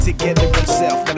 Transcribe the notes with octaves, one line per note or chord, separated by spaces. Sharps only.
E3 A4
B4 D#5
C3 F4 A#4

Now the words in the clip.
together himself, got